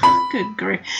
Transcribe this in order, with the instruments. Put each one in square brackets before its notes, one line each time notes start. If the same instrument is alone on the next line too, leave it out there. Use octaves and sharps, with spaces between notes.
[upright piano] B5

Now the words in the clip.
good grief!